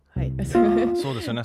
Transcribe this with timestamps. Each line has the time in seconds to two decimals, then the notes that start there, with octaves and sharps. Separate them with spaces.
0.16 C2
0.55 F4